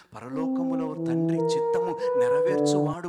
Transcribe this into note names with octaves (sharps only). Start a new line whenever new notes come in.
C4
E3
A#4
B4
D3